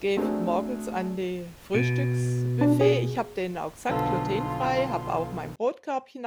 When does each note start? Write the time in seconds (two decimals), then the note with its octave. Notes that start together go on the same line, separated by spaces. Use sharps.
0.17 A3 C4 D4 F#4 G#4 A#4
1.75 B2
2.61 D4
2.81 G#4
3.89 B1 D3 F3 F4 A4 B4 C6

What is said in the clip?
gehe morgens an die Frühstücksbuffet. Ich habe denen auch gesagt, glutenfrei, habe auch mein Brotkörbchen